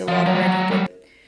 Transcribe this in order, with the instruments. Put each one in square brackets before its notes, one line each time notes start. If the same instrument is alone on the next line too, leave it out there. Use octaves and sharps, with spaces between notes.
[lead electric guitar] F3
F#3
G3
F#3
G3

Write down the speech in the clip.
a lot already, but